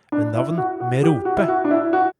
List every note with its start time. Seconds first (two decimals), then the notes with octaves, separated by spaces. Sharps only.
0.12 D4
0.35 E4
0.58 F#4
0.80 F#4
1.03 G4
1.25 F#4
1.37 E4
1.48 F#4
1.64 D4
1.71 E4
1.93 F#4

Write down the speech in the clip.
ved navn Merope.